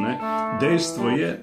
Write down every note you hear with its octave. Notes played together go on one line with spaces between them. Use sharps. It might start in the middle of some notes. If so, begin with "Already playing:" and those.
Already playing: D4
A3 A4
E3
G3 D4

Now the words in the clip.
Ne. Dejstvo je,